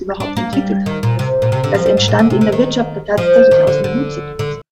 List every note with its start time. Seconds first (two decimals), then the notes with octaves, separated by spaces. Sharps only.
0.20 D4
0.37 A#3
0.53 G3
0.86 D#3
1.03 A#2
1.19 C3
1.42 A#2
1.52 C3
1.64 D3
1.75 F3
1.86 G3
1.97 G#2
2.08 A#2
2.19 D3
2.30 C3
2.41 D3
2.52 D#3
3.18 F3
3.51 D#3
3.67 D3
3.84 D3
4.39 D3